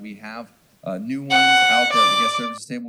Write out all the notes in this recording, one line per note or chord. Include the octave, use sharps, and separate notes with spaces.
F#5
D5 D6